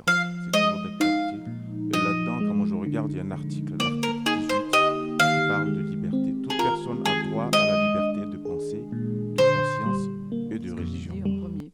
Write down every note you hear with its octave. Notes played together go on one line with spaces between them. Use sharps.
F3 F5
G#3 D#5
D#4 F5
A#2
F3 D#5
G#3
D3
D3
A#3 D5
A#4
D#4 G#4
C5
G4 D#5
D#3 F5
G#3
C4
G#4
F4 A#4
D#3 G#4
G#3 D#5
D4
G#4
A#2
D3 C5
G3
A#3
F2
G3